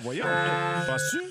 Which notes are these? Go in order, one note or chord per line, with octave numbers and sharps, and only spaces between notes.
D3 F3 A4 C5 F#6 G#6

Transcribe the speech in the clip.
Voyons. Penses-tu?